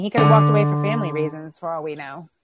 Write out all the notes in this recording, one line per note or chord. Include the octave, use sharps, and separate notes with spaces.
D3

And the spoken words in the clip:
He could have walked away for family reasons, for all we know.